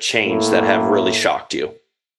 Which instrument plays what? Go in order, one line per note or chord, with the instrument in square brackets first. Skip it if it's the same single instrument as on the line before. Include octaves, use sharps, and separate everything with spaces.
[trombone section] A2 A#3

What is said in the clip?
changed that have really shocked you?